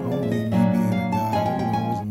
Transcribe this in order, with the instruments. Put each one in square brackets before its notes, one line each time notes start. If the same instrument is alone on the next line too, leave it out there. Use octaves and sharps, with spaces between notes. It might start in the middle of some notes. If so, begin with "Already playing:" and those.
Already playing: [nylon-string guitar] C#3 F3 G#3 C4
D5
E5
D#5
A#2 F#3 A#3 D4 E5
F5
A5
C3 F3 G#3 C#4 G#5
G5
G5
G#5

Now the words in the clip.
only me being a guy, you know, I wasn't